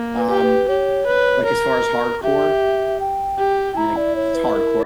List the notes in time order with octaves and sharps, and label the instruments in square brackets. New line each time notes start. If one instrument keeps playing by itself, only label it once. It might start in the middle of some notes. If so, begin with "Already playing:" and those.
Already playing: [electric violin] A#3
[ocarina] B4
[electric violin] G4
[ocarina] B4
[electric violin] G4 [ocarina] C#5
[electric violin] B4
A#4
[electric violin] G4 [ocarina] E5
[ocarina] G5
[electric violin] G4
[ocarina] G5
[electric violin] E4 [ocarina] A#5
[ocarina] D5
C#5
B4
A#4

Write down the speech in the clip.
Um, like as far as hardcore, I mean, it's hardcore.